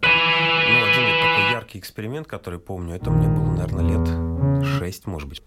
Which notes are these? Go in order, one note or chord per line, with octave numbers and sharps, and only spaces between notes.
B4 G#5
A#1 D#3
E2
C#3